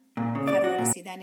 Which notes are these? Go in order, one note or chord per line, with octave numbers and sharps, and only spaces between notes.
A#2
C#3
D5
F#4
A#2